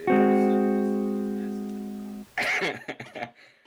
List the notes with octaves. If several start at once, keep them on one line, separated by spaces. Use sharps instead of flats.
G#3 C4 F#4